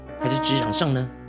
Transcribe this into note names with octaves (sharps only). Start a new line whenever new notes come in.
D#4